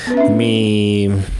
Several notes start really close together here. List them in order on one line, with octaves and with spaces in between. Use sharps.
B3 B4 C#4 E5 D4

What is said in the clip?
mi,